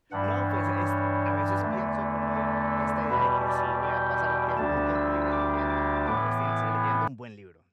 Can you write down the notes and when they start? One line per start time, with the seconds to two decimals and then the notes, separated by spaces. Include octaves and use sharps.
0.11 G2 E3 G3 D4 F#5
0.49 C#5
1.60 E2 D3 A3
2.35 A4
3.09 E2 B2 G3 B4
3.47 D5
3.84 G5
4.57 D2 D3 G3 D4 A5
4.95 E6
5.32 D6
5.70 D6
6.07 A2 E3 B3 D6